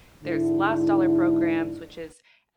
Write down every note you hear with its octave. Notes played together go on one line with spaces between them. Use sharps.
G#2 D3 E4